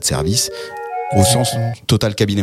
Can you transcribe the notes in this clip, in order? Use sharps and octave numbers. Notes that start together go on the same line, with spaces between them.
G4
D5
A#4
G#5
F#5
C#5
F5
D5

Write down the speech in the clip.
de service au sens total cabinet.